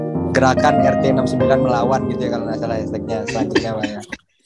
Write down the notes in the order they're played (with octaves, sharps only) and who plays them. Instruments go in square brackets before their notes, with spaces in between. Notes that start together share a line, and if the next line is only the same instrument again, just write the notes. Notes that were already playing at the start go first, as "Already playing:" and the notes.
Already playing: [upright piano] D#3 A#3 D5
F2
F2
G#1 D#5
F5
G#1
D#5
D#3
G#1
D#2 C5
D3
G#3
D#2
D4
D#3
F2
D4
A#3 A#4
C3
A#3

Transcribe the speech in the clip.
Gerakan RT 69 melawan gitu ya kalau nggak salah hashtagnya selanjutnya Pak ya.